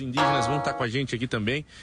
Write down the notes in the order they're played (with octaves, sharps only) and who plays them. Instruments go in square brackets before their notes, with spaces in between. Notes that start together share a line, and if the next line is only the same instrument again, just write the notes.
[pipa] D#3 E3 A#3 C#4